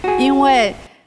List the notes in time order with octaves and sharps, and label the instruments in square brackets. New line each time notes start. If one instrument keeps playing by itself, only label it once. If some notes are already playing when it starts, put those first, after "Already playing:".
[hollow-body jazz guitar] F#4 G#4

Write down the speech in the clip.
因为